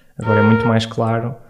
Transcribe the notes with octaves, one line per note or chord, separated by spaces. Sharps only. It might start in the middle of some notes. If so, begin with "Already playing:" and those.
A#4